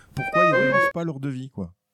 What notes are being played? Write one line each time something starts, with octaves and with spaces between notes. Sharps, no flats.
G5
D#5
C5
C#5